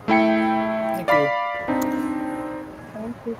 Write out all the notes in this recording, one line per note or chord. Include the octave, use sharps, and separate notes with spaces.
A3 E4 G5 C#7
D5 F5 B5 D6 B6
C4 D4 D#4